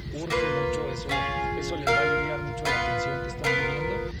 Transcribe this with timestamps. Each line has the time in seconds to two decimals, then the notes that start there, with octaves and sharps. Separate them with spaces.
0.30 A#3 F4 B4
1.09 C#4 F4 G#4
1.87 F4 A#4 F5
2.65 B3 F4 B4 F5
3.44 B3 F4 A#4